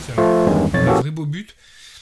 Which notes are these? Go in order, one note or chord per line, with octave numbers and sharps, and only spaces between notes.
F3 A3 F4
E2 G2 D#3 G#3 C#4
B1 F2 C#5 A6
E3 A#3 C#4 F#4 G4 A4